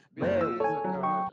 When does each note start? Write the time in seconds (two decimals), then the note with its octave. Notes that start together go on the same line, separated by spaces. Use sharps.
0.22 F#1
0.41 E6
0.60 A4 C#5 G#5
0.84 F#3
1.03 G5 C#6